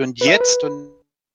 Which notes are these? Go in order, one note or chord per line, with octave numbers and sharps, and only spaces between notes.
B4
E5
A#4
B4